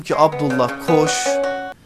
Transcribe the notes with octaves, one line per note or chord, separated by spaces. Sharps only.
G#3
B3
C#3
C#3
B3
F#4
C#4
F#4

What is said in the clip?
ki Abdullah koş